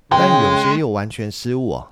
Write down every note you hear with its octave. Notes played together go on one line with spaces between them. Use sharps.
C#3 G#3 G5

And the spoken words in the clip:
但有些又完全失误哦。